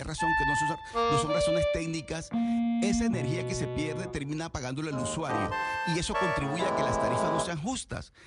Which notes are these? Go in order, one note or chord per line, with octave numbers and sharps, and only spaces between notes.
A5
A#3
D5
A#3
B2
D#2 G#3
G2 D3 F3 G4 D#5
C5 A5 C6
A#4 C#5 D5 E5 A5 C#6
A2 C#3
A2 C3 E3 G#3 E4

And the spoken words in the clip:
razón, que no son, no son razones técnicas, esa energía que se pierde termina pagándole al usuario y eso contribuye a que las tarifas no sean justas.